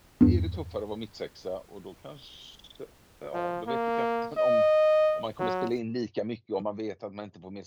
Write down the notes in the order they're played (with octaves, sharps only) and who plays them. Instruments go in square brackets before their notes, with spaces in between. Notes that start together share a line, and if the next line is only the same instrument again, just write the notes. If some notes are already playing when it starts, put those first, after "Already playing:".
[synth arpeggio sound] E2 G2
[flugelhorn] F3
A#3
D#5
F#3